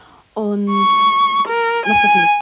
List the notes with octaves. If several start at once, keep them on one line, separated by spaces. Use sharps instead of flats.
C#6
A#4
G#5